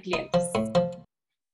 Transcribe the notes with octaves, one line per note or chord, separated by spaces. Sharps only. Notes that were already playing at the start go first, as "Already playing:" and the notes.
D#4
F3
A2
F3